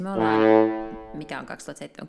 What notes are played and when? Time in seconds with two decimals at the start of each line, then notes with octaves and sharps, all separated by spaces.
0.16 A2